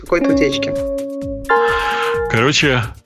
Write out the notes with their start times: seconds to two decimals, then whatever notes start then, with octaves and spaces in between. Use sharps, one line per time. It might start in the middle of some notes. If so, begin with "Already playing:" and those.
0.21 C#4 C#5
1.49 A#4 G#5 C6 F6 A6